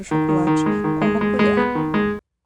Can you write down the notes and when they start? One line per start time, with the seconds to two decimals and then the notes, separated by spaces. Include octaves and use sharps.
0.11 D#3
0.29 D#3
0.47 D#3
0.66 G#3
0.84 D#3
1.02 G#3
1.21 G#3
1.39 G#3
1.57 B3
1.75 D#3
1.94 G#3